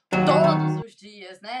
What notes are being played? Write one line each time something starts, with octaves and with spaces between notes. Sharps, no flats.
D#2 F#3 F#4
F#3
D#3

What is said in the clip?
todos os dias, né?